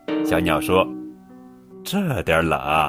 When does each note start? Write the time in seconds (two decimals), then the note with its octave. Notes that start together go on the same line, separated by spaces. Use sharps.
0.08 D#4 A4 A#4 D5